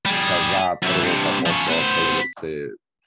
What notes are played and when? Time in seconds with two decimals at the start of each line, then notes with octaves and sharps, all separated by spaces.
0.05 G3 G#4
0.83 F#2 E3
1.02 G2 C3
1.46 F3 C#4
1.69 B3 C5